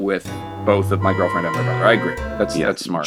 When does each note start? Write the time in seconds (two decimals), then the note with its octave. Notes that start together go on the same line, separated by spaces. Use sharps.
0.25 G2 C#3 E3
1.01 A#4 B5 C6
1.54 B2 F#4 C5
2.17 C#2 A3
2.34 E4